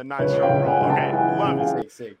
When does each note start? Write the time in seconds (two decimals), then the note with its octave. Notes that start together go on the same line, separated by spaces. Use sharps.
0.19 C#2 B4 C#5
0.42 F5 G5
0.49 C#2
0.66 F#5 G#5
0.81 C#2
0.90 G5 A5
1.12 E3 F#5 G#5
1.44 C#3
1.60 F5 G5